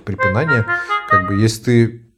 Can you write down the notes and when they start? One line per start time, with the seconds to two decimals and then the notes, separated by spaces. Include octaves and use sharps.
0.20 C5
0.48 A#4
0.68 F4
0.90 G#4
1.11 D#5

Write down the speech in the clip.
препинания. Как бы если ты